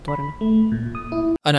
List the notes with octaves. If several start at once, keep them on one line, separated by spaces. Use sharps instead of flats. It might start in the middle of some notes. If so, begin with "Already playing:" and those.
B5
A3
A#2
D#6
E4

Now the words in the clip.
طورنا؟ أنا